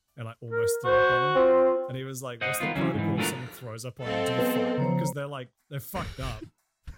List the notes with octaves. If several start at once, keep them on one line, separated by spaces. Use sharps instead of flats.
A#4
F#4 C5
C4 F4
C5 D#5 F#5
D#3 B3 F4
E3 F#3 C#4
G#2 E3
F3 A3 B3 D4 A#4
F#3 C4 A4 D#5 F5
B3
C#3 F3 C5 C#5 A#5